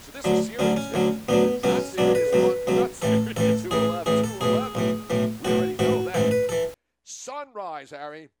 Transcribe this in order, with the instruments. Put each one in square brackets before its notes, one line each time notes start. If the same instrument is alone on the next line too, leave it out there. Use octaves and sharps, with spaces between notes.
[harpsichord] D2 D3 F#3
D2 D3 F#3 C#4
C#4
D2 D3 F#3
D2 D3 F#3 B3
C#2 B2 F#3 C#4
C#2 B2 F#3 D4
B4
C#2 B2 F#3
C#2 B2 F#3
A1 A2 E3 A4
A1 A2 E3 A4
A1 A2 E3 G#4
A1 A2 E3 G#4
A4
B1 A2 E3 G#4
B1 A2 E3
B1 A2 E3
B1 A2 E3 F#4
A1 G#2 E3 F#4
A1 G#2 E3 A4
B4
E3 A4